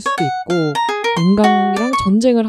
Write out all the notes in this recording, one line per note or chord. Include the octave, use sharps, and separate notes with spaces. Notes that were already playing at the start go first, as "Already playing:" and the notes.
C#5
F#5
F5
A#5
G#4
A#4
C6
F#4
D5
C#6